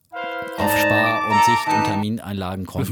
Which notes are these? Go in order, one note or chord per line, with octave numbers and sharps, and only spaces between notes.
E4 B4 C5 F5
G#2 D#4 C5 D5 A5 A#5
D6
A4 E5 A#5
D#3 D#4 A4 B4 A5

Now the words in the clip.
Auf Spar- und Sicht- und Termineinlagenkonten.